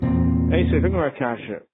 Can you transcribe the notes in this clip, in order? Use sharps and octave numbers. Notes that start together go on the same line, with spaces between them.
E2 A#2 C4